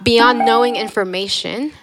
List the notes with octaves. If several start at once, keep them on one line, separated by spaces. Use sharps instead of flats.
D4
G5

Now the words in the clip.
beyond knowing information,